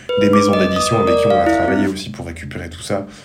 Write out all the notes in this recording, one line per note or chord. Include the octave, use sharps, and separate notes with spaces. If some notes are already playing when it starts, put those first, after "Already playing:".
B4
D6
D#5
D#6
A#4
D5
F5
E4
C4